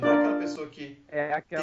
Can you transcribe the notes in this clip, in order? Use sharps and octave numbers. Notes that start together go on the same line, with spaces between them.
D4 F4 A#4 D5